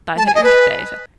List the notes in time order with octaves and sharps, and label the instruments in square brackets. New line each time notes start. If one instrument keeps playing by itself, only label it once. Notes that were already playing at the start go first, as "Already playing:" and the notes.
[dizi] A5
G#5
D#5
B4